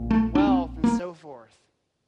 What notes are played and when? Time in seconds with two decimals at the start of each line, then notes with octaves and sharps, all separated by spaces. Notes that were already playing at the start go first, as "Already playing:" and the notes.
Already playing: A#1 A#2
0.10 A3
0.35 D4
0.47 C4
0.84 A#3